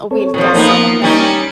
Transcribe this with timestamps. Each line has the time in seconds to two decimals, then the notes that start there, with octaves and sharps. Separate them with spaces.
0.11 C4 A4 C#5
0.34 A#2 F3
0.55 F3 A#3 B3 D#4
1.02 G3 C#4 D#4